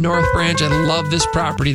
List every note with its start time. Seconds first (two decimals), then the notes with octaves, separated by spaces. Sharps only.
0.13 B4
0.23 C5
0.39 C5
0.54 C5
0.71 B4
1.20 A4